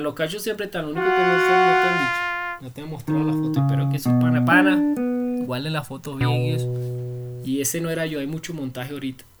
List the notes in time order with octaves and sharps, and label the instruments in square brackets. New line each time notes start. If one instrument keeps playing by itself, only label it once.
[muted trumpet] F4 [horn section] F#4 F#5
[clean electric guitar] D#3
C#3
B2
D4
B3
[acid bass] B2